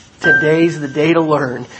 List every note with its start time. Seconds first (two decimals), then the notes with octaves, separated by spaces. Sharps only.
0.24 G6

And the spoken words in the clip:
today's the day to learn.